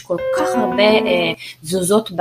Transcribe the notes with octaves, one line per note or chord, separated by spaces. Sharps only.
C5
F#4
B3
B3
A3
A3